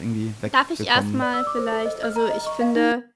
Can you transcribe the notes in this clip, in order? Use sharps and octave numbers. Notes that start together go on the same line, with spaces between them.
D5
E6
D6
C5
A4
D#5
F6
A#5
D#5
C#6
F5
D#4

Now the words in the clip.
irgendwie weg. Darf ich erstmal vielleicht, also ich finde,